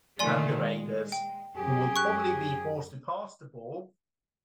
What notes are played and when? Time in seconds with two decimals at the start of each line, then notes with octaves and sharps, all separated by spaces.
0.19 A#2 D#3 A3 D5 G#5 C6
0.60 G#3
1.12 G5
1.55 F#2 G4 G#4
1.96 C#6 F#6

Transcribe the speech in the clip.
and the Raiders, who will probably be forced to pass the ball.